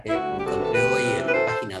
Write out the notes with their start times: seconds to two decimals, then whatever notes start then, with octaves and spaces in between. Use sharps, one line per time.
0.09 E4
0.15 D2 F#4
0.30 G3
0.38 G4
0.45 C3 F#4 A4
0.60 E3 A4
0.74 D2 G4 B4
0.90 G3
1.04 C3
1.19 E3
1.27 B4
1.34 F#2 A4 C5
1.48 A4 C5